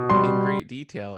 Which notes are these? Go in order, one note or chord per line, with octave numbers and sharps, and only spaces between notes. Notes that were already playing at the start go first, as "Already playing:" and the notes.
Already playing: B2
G3 C6